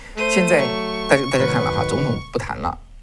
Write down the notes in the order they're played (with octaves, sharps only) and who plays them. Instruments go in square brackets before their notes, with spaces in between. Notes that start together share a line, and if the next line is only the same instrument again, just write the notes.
[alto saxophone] A3 [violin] C5 D#7
[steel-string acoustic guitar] F#3 [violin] C#6
[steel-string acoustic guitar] A2 D#3 F#3 [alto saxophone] B4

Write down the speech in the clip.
现在大家大家看了哈，总统不谈了，